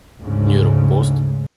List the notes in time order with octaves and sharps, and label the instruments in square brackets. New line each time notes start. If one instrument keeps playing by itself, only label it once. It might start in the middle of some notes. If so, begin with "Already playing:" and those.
[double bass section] D2 G#2 C#3